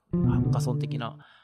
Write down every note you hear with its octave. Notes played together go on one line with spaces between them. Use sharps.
F3
B2
B2
D3